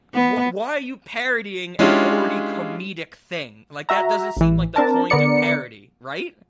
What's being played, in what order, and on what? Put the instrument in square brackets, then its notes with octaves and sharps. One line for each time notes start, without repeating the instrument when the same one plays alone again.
[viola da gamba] B3
[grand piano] G#3 C#4 D4 E4 F4 G4
[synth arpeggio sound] F#4 E5 A#5
A1 E3
C4 D4 A#4 A5
D3 B3 A#4 D5 C#7